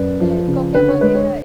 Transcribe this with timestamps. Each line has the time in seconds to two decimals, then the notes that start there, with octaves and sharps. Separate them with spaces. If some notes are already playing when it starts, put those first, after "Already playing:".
Already playing: F#2 B4 D5
0.20 F3
0.48 C#3
0.75 D3 B4
0.88 C#5
1.01 G#3 B4
1.15 C#5